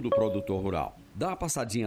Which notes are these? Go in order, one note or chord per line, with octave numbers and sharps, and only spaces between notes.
C#5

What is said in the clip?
do produtor rural. Dá uma passadinha